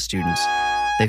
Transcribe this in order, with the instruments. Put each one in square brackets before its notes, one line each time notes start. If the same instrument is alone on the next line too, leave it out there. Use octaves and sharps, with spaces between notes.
[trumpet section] B3 D#4 F#4 G#5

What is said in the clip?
students. They